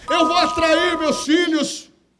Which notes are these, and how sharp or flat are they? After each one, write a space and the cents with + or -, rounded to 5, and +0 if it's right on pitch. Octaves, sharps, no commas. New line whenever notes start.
B5 +0 D#6 +0